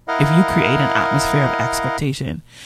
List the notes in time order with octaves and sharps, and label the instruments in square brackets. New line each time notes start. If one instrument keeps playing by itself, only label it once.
[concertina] E4 A#4 D#5 F5 F#5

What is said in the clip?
if you create an atmosphere of expectation,